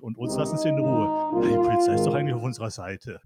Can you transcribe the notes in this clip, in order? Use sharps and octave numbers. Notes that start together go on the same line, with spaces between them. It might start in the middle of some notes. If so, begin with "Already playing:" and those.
C#2 C3 D#3 D#4
G#1 G#2 D#3 D#4
C2 A#2 F4
G#1 G#2 D#3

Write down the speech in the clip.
Und uns lassen sie in Ruhe. Ja, die Polizei ist doch eigentlich auf unserer Seite.